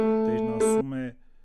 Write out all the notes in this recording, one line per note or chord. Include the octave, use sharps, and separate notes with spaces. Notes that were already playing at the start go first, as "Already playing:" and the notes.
Already playing: A3
A3